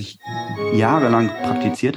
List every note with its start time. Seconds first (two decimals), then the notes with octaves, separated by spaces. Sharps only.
0.22 A#2 E3 G#5 A#6
0.56 G#2 C#3 G#3 C#6 C#7
0.89 E4 E5 A#6
1.36 B3 G4 A#4 C#5 F#5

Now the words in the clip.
ich jahrelang praktiziert